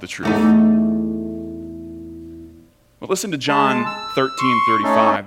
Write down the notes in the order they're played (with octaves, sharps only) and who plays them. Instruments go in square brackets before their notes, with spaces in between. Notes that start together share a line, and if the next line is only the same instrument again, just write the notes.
[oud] E2 A3 D#4
[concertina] G#3 A5
E6
C6 C#6
A3 C#4 D#4 A4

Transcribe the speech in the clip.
the truth. But listen to John 13 35.